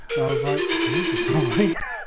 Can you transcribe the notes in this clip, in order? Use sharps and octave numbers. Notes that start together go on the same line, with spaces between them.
A#4
A4
G4
F4
E4
E4
F4
E4
F4
G4
F4
E4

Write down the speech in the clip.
and I was like, Jesus, all right,